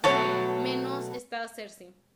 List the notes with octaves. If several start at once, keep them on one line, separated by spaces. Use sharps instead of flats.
B2 F#3 A3 C#5 A5